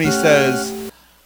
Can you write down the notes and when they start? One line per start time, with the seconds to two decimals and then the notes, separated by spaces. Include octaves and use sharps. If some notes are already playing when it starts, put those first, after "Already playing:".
0.05 A3 C#4 G4 F#5 F6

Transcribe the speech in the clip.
He says,